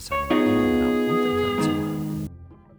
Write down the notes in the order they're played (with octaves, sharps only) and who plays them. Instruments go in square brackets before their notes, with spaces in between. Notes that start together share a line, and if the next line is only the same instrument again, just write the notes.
[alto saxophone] C#5
[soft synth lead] B3 [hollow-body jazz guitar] D#4 F4 C#5 [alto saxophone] G#4
[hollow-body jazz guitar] G#2 D#3